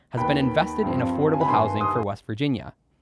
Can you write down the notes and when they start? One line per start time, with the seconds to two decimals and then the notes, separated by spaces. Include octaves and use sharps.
0.17 D#2 D#3 B3 G5 B5
0.83 G2 F3 C4
1.34 G#5
1.41 B5
1.47 G2 D#3 B3 G#5 C6
1.81 C6 D#6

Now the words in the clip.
has been invested in affordable housing for West Virginia.